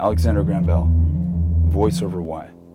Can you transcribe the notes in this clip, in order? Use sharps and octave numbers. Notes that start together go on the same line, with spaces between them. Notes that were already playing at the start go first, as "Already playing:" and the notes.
E2
D3
F3
E2
E2
D3
F3
E2
E2
D3
F3